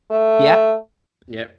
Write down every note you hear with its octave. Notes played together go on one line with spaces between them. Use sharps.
A3